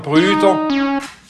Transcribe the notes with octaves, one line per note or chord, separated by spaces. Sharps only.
D#4
C#4